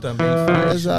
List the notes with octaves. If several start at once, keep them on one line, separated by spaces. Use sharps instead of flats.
E3
F3
E3